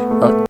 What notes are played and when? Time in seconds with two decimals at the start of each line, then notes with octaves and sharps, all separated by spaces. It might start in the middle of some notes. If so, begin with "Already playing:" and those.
Already playing: A3 B3
0.11 A3
0.24 A3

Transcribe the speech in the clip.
呃